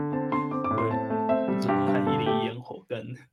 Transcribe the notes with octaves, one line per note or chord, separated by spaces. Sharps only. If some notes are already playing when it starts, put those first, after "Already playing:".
Already playing: D3
C4 A5
D3 C6
C4 D6
D6
A2
C6
C4 A5
A3
C4 E5
G3
G2 G4
G2
D3 A4
A3 G4